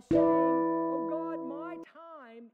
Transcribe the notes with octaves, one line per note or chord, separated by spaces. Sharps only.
E4 B4 D5